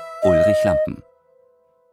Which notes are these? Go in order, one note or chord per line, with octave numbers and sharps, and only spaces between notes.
D#5